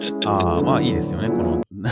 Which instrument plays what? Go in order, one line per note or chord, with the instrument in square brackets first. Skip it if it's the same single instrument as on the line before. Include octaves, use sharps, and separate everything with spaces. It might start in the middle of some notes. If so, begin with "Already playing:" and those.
Already playing: [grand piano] G#3 C#4 E4
[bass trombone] F2
[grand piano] F2 D3 F#3 B3 D4 [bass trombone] A2
[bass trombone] A#2 [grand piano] F#3 B3 E4 G#4 C#5